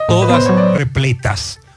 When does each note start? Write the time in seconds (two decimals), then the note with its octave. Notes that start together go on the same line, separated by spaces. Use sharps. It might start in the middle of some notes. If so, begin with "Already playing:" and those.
Already playing: D#5
0.09 A2
0.22 B4
0.30 B3 C5
0.45 F#3 C#5
0.57 D5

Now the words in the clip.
Todas repletas.